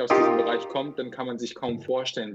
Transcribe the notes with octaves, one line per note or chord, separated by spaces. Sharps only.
D#4 F4 G4 A#4 D#5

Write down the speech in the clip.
aus diesem Bereich kommt, dann kann man sich kaum vorstellen,